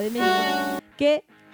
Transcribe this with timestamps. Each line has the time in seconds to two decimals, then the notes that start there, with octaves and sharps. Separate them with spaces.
0.20 G3 F#4
0.28 A3
0.37 D4
0.46 C#4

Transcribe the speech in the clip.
de México que